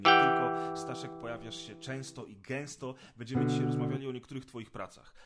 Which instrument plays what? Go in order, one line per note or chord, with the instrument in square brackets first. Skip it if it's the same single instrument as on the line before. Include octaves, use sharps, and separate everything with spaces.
[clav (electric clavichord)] E3 G4 F#5 G5
[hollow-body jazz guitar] B2 D3